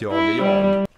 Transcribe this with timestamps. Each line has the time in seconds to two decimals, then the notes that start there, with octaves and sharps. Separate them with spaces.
0.12 E4
0.42 G3